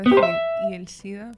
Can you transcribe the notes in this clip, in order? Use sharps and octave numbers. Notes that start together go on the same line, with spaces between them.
B3
G4
C5
E5